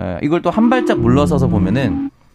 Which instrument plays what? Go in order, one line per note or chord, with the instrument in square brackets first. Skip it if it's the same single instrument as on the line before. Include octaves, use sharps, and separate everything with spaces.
[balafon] D#4
F4
D#4
[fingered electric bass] F#1 F2 F3
[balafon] D#4
C#4
C#4
A#3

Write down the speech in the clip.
에, 이걸 또 한 발짝 물러서서 보면은